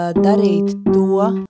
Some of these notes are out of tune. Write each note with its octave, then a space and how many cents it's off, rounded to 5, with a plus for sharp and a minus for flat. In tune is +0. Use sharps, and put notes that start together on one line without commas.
G3 +30
G3 -40